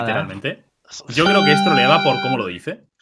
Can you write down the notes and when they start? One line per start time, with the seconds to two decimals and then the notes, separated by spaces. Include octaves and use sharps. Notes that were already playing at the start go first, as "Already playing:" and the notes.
1.26 G3 G5 F6 F#6